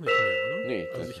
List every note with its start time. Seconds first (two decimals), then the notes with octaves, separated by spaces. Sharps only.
0.07 A#4 C5 E6 B6 E7 F7